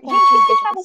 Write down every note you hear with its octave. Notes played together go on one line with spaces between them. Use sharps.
C#6